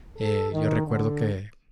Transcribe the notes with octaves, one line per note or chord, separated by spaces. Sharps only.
A4
D#3
D3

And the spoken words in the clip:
Eh, yo recuerdo que,